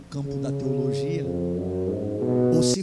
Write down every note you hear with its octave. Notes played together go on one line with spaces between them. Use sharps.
C#3
F2
F#2
G#2
B2